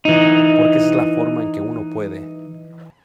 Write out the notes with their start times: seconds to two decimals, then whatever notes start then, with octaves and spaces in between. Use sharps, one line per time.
0.05 E3 D#4